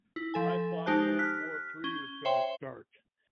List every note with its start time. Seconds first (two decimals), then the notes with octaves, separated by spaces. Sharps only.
0.16 E4
0.34 F3 A4 G#5
0.86 G#3 D#4 G4 C5 A5 F#6
1.19 F6 F#6 B6
1.84 C#4 G7
2.25 C5 C#5 E5 G5 C6